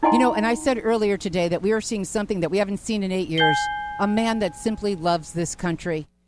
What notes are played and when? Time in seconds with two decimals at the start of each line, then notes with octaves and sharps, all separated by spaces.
0.03 D#4 E4 D#5 F#5 G#5 C6
3.38 G#5 G6 C7 G7